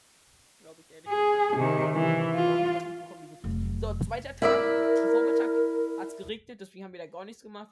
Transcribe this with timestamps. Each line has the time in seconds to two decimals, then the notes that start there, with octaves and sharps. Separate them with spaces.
1.09 G#4
1.56 C3 D#3
1.94 E3
2.35 F4
3.44 F1 F#3
4.42 E4 A#4 D5 E5